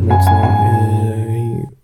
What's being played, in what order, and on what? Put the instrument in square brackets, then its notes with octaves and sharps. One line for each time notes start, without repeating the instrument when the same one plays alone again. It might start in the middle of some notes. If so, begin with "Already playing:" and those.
Already playing: [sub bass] F#2
[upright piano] G#5
G#5
[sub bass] G#2 [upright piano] G#5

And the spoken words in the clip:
-hmm. mocno. I,